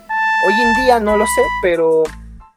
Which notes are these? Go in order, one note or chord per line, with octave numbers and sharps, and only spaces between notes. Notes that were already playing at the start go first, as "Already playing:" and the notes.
A5
B5